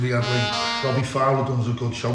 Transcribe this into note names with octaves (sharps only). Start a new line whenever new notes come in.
G#3
A#3